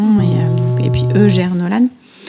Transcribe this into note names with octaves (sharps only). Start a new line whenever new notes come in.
B2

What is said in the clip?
Mmh. Et, et puis eux gèrent Nolan.